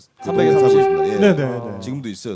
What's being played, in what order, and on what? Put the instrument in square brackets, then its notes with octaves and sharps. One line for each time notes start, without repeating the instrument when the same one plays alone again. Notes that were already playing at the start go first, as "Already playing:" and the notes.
[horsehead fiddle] G4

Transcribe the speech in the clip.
그 동네 330. 살고 있습니다. 예. 네, 네, 아. 네. 지금도 있어요.